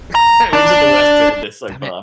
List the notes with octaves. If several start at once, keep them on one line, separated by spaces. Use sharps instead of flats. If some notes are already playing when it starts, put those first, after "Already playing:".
A#5
D4 D5